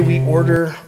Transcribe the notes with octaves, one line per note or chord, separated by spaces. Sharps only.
C3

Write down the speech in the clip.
we order